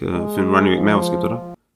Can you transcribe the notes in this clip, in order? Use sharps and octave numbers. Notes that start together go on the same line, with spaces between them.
G#3
F3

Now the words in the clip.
äh, für einen Running Back mehr ausgibt, oder?